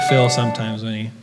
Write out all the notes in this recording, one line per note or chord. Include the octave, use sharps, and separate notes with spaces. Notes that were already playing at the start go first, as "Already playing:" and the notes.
Already playing: F#5
D4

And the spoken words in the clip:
Phil sometimes when